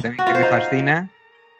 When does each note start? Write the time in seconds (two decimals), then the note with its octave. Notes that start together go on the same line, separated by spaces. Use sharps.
0.19 F#4
0.27 F4
0.35 C5
0.43 D#4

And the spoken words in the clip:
también que me fascina.